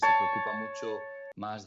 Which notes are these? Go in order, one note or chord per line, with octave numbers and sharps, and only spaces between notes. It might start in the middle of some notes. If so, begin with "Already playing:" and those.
C#5 A5